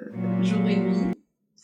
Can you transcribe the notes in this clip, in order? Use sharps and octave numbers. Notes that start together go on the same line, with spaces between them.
A#2 F#3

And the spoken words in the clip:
jour et nuit.